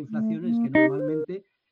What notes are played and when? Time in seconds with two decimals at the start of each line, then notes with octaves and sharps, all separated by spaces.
0.09 A3
0.43 A#3
0.75 D#4 G4
0.99 C5
1.08 A#4